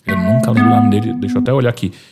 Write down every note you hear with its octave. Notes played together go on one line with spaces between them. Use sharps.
A3
B3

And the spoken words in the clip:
Eu nunca lembro o nome dele, deixa eu até olhar aqui.